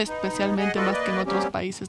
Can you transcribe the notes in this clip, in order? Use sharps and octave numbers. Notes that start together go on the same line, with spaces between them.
B3 D#4
G#4 D#5 F#5 G#5
F4 F#4 A4 B4 D5 D#5
A#3 B4 D5 D#5
F#3 G3 A#3 C4 C#4 G4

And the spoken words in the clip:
especialmente más que en otros países